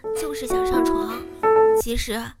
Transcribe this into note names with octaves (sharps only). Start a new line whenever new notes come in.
A4
F#4
E4
A4
A4